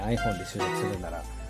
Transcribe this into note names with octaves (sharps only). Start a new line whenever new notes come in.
F5 G6
E3 F#4 A#5 D#6 B6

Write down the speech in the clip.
iPhone で収録するなら。